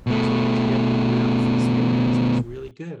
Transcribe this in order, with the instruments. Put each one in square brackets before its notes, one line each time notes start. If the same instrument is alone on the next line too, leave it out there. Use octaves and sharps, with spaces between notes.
[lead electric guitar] B2 A3